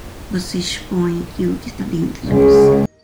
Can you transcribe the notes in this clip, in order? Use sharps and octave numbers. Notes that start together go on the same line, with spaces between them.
C#2